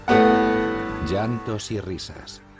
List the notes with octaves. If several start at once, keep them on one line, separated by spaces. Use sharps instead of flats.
A2 A3 B3 F#5